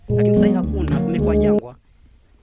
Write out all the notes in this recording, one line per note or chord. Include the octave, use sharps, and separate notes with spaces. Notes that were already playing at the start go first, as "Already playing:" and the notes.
A#2 G#3
F#3 B3
D2
D3 F#3 A#3
D2 G#3